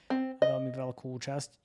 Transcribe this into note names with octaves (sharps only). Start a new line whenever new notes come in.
C4
D#5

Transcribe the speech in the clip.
veľmi veľkú účasť.